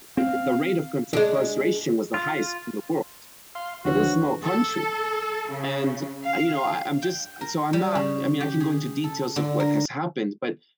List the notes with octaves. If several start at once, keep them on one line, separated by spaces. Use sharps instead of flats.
C4 F5
G#3 D4
F4
F5 C6
D2 F3 D4 F#4 B4 C#5
A4
C#3
F5
G5
A#4
G3
C#3
G4
G#4
A4
D3
A#4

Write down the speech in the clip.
the rate of incarceration was the highest in the world. And this is a small country. And, you know, I, I'm just, so I'm not, I mean, I can go into details of what has happened, but